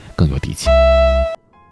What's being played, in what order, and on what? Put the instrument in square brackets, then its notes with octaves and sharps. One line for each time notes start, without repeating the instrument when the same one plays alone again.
[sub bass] C2 [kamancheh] E5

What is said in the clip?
更有底气。